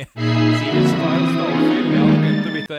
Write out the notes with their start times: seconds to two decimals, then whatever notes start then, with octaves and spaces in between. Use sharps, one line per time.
0.14 A#2 D#4 G#4 E5 B5 C7
0.65 F2 D3 A#3 F#4 E5 B5
0.95 E3 C4 E4 D#6
1.42 B3 C#4 D#4 F4 G#4
1.81 D#3 G3 G#3 A#3 D#4
2.21 A6